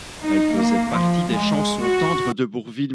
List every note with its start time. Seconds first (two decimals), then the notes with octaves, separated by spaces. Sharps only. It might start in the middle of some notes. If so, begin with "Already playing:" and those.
0.21 D#4
0.52 A#3
0.90 F3
1.30 G#3
1.79 F#4